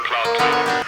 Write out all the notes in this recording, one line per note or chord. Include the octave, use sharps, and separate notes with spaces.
A#3
D3 B3 A#4
C#5
D4 F#4 G4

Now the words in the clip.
Plattling,